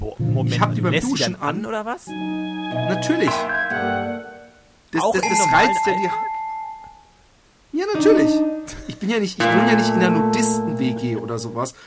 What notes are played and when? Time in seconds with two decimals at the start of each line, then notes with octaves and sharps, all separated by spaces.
0.19 A#2 D3 F3
2.07 F#3 D#4 G#5
2.21 D#4
2.71 B2 E4 D#5
3.27 A#3 E5 G5 C6
3.49 E5 G6 G#6
3.70 G2 G3 A#3 G4 A4 F#5
5.23 G#5 A5 C7
7.95 D4 D#4 D5
9.40 A#2 A3